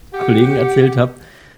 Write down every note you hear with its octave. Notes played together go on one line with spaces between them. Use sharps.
G4 F#5